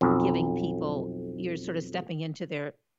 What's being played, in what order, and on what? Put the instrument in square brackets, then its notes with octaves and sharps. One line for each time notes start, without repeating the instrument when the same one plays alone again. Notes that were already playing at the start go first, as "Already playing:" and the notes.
[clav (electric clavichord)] B1 F2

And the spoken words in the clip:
giving people. You're sort of stepping into their